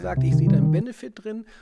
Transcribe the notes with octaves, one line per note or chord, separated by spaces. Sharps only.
C2
C3
D#3
G3
D#3